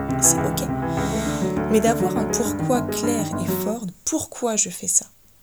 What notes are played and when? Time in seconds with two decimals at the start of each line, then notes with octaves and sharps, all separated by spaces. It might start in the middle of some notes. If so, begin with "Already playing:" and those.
Already playing: C#2
0.09 C3
0.24 E3
0.38 C#2
0.53 C#2
0.68 C3
0.82 E3
0.97 C#2
1.12 A3
1.26 D3
1.42 F#3
1.56 D2
1.71 A3
1.86 D3
2.00 F#3
2.16 D2
2.30 G#3
2.45 G2
2.59 D#3
2.74 G1
2.89 G#3
3.03 G2
3.18 D#3
3.32 G1
3.48 F#3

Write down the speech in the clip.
Et c'est ok. Mais d'avoir un pourquoi clair et fort, pourquoi je fais ça.